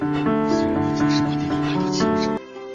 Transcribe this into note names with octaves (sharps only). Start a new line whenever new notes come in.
D3
A3
E4
D3
D3
D3
D3
F#3
A3